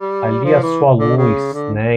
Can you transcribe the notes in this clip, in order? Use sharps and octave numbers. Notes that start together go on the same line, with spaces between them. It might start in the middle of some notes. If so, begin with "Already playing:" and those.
Already playing: G3
F3
E3
D3
C#3
D3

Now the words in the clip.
ali a sua luz, né?